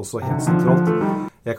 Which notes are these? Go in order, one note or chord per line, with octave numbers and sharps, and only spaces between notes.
C3
D3
D#3
D3 F3
D3 F3
F3 A3
D#3 G3